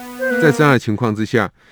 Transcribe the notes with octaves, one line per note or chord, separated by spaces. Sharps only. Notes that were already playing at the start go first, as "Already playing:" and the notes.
Already playing: B3
C5
A#3 B4